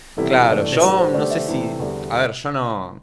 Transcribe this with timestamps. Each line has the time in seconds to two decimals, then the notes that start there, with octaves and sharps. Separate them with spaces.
0.17 C3 E3 G3 B3 E4 A4
0.50 G2 E3 A3 D4
0.82 A2 G3 D4 F#4 B4
0.99 C5
1.14 D3 A3 D4 G4 D5
1.31 E5
1.47 C3 E3 A3 E4
1.79 E2 D3 G3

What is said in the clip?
Claro, Des- yo no sé si. A ver, yo no.